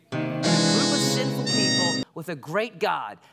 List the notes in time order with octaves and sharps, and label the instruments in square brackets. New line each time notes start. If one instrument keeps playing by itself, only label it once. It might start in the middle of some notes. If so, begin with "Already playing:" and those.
[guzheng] C3 [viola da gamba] D#3 A#3
[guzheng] E3 G#3 F5 [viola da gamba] D4 [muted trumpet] F#4
[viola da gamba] C#3 C4
[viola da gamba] A#2 C4 D#4 [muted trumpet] A#5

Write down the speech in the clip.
Like a group of sinful people with a great God.